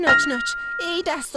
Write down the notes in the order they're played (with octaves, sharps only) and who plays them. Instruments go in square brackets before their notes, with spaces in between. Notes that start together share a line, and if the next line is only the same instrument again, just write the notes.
[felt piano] F6 A#6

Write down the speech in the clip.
نوچ نوچ. ای دست